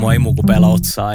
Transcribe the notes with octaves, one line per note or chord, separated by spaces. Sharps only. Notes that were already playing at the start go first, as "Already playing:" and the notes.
Already playing: G3
F1 D#2 C#3
G3
F3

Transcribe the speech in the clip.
mua imukupeella otsaa.